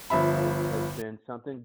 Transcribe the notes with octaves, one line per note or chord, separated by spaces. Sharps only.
G1 F3 E5 B5